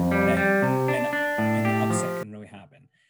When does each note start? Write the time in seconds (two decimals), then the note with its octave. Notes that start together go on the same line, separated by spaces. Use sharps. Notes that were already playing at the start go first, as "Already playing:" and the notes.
Already playing: F2
0.11 G3
0.37 G3
0.62 C3
0.88 D4
1.13 D4
1.38 A2
1.65 G4
1.90 F3